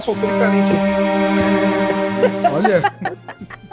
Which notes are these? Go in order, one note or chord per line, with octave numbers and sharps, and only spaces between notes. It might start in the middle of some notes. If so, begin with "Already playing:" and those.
G3 D#4